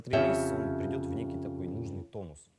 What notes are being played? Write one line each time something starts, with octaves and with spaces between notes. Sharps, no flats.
F2 C#3 G4 C#5 E5